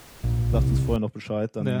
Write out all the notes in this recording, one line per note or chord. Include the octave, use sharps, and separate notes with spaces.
A#1
C2